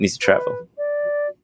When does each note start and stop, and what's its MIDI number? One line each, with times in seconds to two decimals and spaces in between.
0.22 0.59 71
0.78 1.28 74